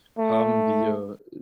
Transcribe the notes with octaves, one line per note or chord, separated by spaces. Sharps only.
A3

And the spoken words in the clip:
haben wir